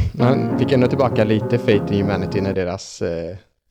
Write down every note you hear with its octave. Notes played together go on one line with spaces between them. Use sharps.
A#2 G3 A#3
F#2 C#3 F3 G#3
F#2 C#3 F3 G#3
B2 G3 C4
B2 G3 C4
E2 C#3 F3 G#3
E2 C#3 F3 G#3
B2 G#3 C#4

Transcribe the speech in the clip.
Man fick ändå tillbaka lite faith in humanity när deras eh,